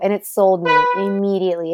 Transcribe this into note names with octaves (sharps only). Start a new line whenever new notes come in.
B4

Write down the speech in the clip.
And it sold me immediately.